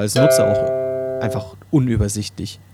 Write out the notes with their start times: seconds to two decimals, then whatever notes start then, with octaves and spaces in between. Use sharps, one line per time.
0.16 C3